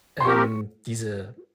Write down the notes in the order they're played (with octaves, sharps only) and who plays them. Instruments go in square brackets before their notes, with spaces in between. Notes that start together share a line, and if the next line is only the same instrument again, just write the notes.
[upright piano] C6
[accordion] F3 C4 G4 A#4 [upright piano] C#6